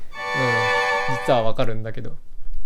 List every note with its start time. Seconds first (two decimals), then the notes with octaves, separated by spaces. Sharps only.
0.17 B4 D5 G5 A5 C#6 D6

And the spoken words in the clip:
うん実はわかるんだけど